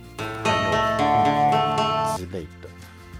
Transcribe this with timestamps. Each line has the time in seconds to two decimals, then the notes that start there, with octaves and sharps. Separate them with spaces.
0.19 A2
0.45 A3 D#5
0.72 A3
0.99 D3
1.25 D3
1.52 A3
1.78 A3